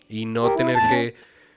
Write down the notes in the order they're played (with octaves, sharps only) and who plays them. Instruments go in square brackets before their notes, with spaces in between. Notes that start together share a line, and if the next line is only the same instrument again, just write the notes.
[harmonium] G4 A#4
E4
[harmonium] E2 A2 [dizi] A5
[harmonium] C#4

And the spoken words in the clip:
Y no tener que